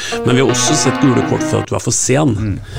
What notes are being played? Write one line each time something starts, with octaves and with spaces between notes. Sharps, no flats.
A#3
A#3
B2
F4
C4
C4
D#3
D#4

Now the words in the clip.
Men vi har også sett gule kort for at du er for sen.